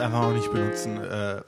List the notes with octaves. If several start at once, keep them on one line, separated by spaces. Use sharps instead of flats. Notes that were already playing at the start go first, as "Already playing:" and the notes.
Already playing: D#4
G#4
F3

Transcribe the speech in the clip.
einfach noch nicht benutzen. Äh,